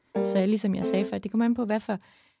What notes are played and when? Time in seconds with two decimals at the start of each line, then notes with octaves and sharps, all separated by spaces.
0.15 G3 A#3
0.82 A3 C4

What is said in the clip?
Så ligesom jeg sagde før, det kommer an på, hvad for,